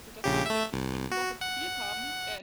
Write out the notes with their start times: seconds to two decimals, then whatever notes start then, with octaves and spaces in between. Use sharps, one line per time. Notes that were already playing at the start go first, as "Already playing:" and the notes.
0.24 A#1 C#3 G4
0.46 A3 E5
0.73 C2
1.11 F#4
1.41 F#5